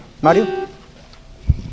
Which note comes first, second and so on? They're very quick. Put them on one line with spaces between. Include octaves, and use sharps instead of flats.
G5 F#4 G4 D4